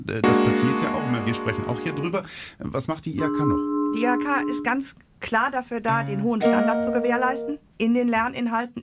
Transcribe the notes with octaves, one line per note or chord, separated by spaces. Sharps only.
G#3 A#3 D4 F#4
D4 G#4 C6 E6
C#3
A#3 A#4 D#5 F#5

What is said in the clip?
Äh, das passiert ja auch. Ich meine, wir sprechen auch hier drüber. Was macht die IHK noch? Die IHK ist ganz klar dafür da, den hohen Standard zu gewährleisten, in den Lerninhalten,